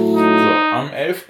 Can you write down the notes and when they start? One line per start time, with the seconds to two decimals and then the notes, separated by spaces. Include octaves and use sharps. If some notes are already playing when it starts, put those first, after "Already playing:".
Already playing: A2 F#3 A3
0.16 D#4